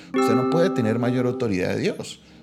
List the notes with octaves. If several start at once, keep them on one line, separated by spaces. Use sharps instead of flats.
C4 G4 E6